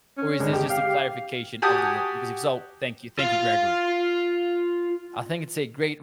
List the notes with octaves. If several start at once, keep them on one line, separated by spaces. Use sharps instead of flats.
C#4
G#1 D3 G#3
G4
F5
F#4 G4 G#5 A5 D#6
F4 F5